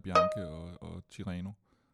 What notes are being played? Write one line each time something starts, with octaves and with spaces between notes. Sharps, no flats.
D#5